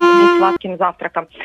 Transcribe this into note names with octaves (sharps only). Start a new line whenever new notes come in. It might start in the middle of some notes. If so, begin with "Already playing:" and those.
Already playing: F4